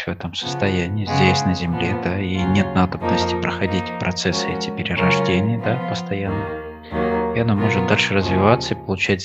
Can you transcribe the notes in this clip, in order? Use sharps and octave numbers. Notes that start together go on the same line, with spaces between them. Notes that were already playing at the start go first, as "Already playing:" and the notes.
C#3 F3 B3
C#3 G#3 B3
A#2 F3 B3
D#2 C#3 F#3 C#4 F4
F2 F3 A#3 D#4
F3 A#3 D#4
F3 G#3 C#4 F#4 A#4
C#3 F#3 C#4 F4 A#4
F3 B3 F4
D#2 D#3 A#3
D#2 D#3 F#3 A#3
B2 F#3 B3 F4 A#4
D#2 C#3 F3 G#3 C#4